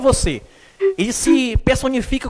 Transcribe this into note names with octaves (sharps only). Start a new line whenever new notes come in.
G4
E4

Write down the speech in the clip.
você, ele se personifica